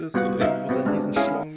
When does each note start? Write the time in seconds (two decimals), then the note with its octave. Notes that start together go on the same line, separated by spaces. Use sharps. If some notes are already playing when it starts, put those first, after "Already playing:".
0.14 G3 B3 F4 F#4 F#5
0.41 D#4 E5 F5
0.69 B3 C4 F#4 G4
0.86 G#3 D4
1.16 C#4 E4 G#4 F5